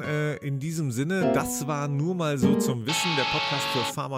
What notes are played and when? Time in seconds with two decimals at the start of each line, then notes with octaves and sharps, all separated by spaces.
0.04 C#5
1.21 A#3 C4 F4 G4 E5
1.39 B3
2.42 G3 G#3 A#3 A4
2.89 C#4 A4